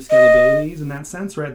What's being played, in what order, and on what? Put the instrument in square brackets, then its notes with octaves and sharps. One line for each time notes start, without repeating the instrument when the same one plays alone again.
[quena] D#5